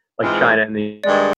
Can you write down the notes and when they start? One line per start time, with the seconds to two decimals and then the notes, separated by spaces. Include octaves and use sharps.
0.21 G#2 E3 G#3 C4 F4
1.04 G2 D#3 G#3 D5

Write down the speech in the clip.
like China and the